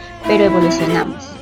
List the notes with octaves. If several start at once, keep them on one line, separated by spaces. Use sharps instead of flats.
A3 E4
B3
C4
G4
A4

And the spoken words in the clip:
pero evolucionamos.